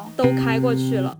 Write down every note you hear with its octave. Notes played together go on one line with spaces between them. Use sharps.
C3